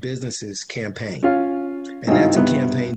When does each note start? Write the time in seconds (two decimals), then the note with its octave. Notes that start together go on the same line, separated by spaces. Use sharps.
1.23 C#4 F4 F5
2.07 G#1 G2 D#4 E4 F#4 F5
2.33 G2 C3 B3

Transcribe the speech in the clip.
Businesses Campaign. And that's a campaign